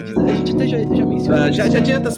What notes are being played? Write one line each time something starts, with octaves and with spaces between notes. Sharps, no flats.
D2 D3 F#3 B3 D#4
D2 D3 F#3 B3 D#4
D2 D3 F#3 B3 D#4
D2 D3 F#3 B3 D#4
F2 D3 F3 A#3 D#4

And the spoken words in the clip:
diz, a gente até já, já mencionou. Uh, já, já adianta as